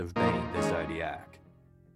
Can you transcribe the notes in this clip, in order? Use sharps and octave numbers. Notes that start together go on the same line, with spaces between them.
A#2 F3 A#3 D#4
D#3 G#3 C#4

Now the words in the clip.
of being the Zodiac.